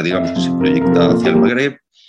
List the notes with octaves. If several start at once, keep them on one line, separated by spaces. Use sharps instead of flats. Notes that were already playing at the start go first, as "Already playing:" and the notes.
F2 E5
C3 F3
F2 A#4
C3 F3 A#4
A4
A#2 F4
G4
G3 A#3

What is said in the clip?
digamos, que se proyecta hacia el Magreb,